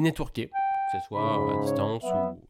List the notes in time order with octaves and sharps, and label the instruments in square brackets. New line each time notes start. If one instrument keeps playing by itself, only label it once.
[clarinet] G5
[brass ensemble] G#2 C#3 [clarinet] B5
[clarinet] C#5
[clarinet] F#3 [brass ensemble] B3 E5